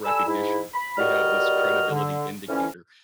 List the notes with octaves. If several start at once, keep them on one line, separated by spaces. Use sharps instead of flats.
G3 A4 G#5 B5 E6
G#2 E4
B5
C#2 A#2 G3 F#4 D#5 F6
D3
F2 D3 E3 A3 C#4